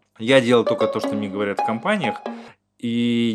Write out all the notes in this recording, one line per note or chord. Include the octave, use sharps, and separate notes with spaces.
D5
C#5
C#4
G#5
G#5
A#3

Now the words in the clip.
я делал только то, что мне говорят в компаниях, и